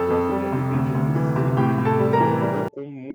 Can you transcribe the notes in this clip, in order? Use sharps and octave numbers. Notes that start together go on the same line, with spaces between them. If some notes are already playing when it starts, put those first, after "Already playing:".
Already playing: F2 A4 A5
F2
G3
C3
D2
D2
E3
C3
A2 G4 G5
A2
A4 A5
G3
A#4 A#5
E3
G3